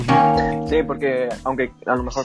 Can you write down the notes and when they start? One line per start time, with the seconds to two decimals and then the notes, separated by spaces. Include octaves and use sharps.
0.08 D#3 A#3 C#4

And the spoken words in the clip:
Sí, porque aunque a lo mejor